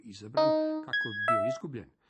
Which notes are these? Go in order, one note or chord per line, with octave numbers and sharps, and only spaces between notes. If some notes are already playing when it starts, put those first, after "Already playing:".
D#4
G#6
E5